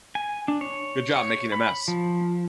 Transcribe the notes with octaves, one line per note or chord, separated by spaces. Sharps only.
G#5
D4
C#5
C#5
B5
F3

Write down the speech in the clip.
Good job making a mess.